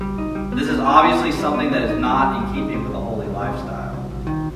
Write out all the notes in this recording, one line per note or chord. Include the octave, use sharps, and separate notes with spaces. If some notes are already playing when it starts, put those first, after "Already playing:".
G3
D#4
G3
B3
B3
D#4
B3
E3
G3
B3
E3
D#4
G3
G3
G3
D#4
C3
C2
C2
C2
C3
C2
C2
C2
C2
D#3